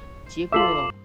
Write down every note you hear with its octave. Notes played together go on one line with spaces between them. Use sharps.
F4 A4 E5 D6 C7 F#7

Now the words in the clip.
结果，